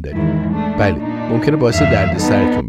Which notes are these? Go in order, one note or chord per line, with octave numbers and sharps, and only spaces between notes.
E2 G#2 D#3 E4
A3 D4
A#2 D4 D#4
E2 G2 A#3 E5 F5
B3 C4 D#4 A4